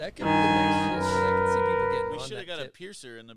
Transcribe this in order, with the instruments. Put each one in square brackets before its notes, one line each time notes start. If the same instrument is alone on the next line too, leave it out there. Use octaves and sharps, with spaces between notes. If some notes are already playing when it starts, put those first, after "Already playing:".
[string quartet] G2 D#3 G#5
[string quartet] F#2 [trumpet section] A#4 B4